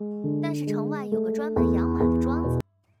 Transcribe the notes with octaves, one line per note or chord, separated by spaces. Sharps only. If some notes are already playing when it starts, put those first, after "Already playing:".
Already playing: G#3
D3
G#3
A3
E2
E2
B2